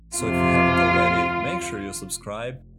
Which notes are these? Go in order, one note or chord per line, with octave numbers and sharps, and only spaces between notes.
F2 C3 F4